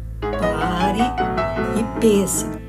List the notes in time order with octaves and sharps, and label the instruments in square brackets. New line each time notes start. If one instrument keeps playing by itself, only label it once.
[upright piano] G#2 G#4
C#5
E3 G#3 B3 D#5
G#2 F#5
E3 G#3 B3 G#5
E2 F#5
B2 F#3 A3 F#5
E2 E5
B2 F#3 A3
F#2
D#3 A3
F#2
D#3 A3